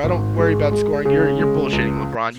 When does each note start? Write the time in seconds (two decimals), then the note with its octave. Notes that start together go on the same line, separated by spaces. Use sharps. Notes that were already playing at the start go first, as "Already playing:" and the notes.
0.04 G#1
0.38 G#3
0.71 G#3
1.05 C#3
1.39 G#3
1.73 C#2